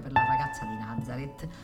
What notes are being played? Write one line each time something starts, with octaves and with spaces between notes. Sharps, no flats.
A5